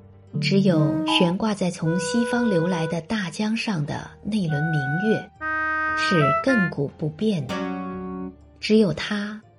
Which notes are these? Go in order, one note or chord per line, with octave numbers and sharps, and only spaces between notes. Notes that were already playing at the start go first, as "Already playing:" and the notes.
D3 F#3 A3
D#4
G#5 A5 B5
B4
F#5
D#4
E5
F4
F#3 C#4 D5